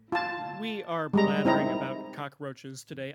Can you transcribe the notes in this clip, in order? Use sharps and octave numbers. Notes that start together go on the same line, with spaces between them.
F4 A5
G3 G#3 A#5
C4 D#4 E4 A#5